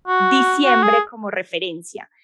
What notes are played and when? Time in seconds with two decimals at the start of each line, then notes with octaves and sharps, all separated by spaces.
0.08 F#4
0.64 F#4
0.83 G#4